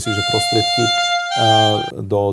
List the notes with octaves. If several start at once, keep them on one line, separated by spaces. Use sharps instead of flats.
F5
G5